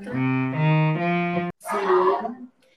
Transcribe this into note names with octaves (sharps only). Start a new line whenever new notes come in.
C3
D#3
F3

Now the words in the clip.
Né? Sim.